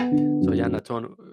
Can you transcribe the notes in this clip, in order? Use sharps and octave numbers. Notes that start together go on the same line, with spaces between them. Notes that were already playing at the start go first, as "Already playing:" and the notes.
Already playing: B3
D3
F#2